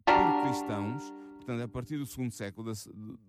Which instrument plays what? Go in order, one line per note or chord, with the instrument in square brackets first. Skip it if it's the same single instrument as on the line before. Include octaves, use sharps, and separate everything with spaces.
[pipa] G3 D4 F#4 A#4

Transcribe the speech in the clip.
por cristãos, portanto, a partir do segundo século,